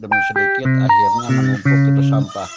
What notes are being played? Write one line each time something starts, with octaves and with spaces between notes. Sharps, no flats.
G5
G4
C3
A#5
C3
C#3